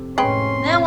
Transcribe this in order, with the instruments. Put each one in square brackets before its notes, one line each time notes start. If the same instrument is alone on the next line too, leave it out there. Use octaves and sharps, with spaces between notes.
[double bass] A2 C#4 [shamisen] G#3 B4 G5 [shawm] C6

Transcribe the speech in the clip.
Não